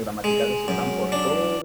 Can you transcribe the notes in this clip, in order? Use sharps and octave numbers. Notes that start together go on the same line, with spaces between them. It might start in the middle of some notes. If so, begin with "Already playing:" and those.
G#3
F#2
D4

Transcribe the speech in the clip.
gramaticales están por todos